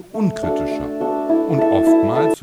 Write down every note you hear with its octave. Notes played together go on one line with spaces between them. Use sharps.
A3
D4 F#4 A4
A3
D4 F#4 A4
E4
A4 E5
E4
A4 E5